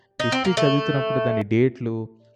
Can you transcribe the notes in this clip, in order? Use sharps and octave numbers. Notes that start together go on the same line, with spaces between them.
D#4
C4
A#3
A3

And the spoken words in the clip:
హిస్టరీ చదువుతున్నప్పుడు దాని డేట్లు